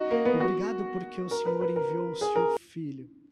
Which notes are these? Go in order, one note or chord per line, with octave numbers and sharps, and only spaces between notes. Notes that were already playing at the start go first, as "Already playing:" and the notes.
Already playing: D#4 F#4
A#3
B3
F#4
A#4
B4
B4
A#4
G#4
A#4